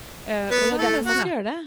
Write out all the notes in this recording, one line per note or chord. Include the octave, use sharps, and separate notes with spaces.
B3 B4
A3 A4
F#4 F#5